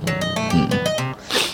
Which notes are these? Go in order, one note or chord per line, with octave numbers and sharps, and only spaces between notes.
F#3
D#5
A3
G4
B3
D#5
C3